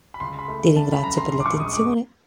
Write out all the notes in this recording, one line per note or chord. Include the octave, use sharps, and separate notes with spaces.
B5
C#2 C6
B5
A3
C#3 A5
B5
F#3 A#5
C6
A#1 C6
D6
C#6
G#3 D#6
D6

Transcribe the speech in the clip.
Ti ringrazio per l'attenzione,